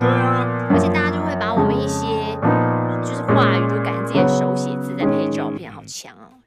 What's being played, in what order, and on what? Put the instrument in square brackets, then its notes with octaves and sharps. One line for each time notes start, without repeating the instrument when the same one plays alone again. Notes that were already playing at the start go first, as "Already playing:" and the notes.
Already playing: [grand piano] A#2 F3 B3
F#2 F3 A#3
F2 C#3 G#3 C#4
A#2 F3 B3 D#4
A#2 G#3 C#4
C#3 F#3 B3
D#3 G#3 C#4